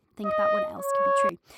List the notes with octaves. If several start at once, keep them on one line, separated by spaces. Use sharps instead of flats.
D#5
C#5